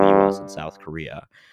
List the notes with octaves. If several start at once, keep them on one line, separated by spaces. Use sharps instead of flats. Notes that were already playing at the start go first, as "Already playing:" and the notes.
Already playing: G2